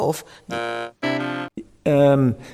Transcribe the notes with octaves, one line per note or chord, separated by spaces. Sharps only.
A#2
C3 D4 E4
F3